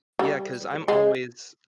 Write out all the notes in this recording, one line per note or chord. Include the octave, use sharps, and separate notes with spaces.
G3
G#3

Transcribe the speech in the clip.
Yeah, because I'm like that.